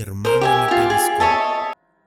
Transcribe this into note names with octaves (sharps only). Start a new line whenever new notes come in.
A#4 C5
G4 E5 G#5
F4 G4
G#4
C#5 D#5 E5 A5